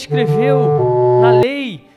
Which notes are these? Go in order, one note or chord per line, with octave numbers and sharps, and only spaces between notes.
D3
D3
B2